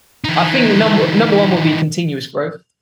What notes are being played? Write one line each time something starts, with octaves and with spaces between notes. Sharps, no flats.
E3 D#4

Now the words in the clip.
I think number number one will be continuous growth,